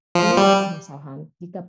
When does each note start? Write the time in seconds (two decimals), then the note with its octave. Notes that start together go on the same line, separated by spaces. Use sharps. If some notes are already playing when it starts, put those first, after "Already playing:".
0.15 F3
0.37 G3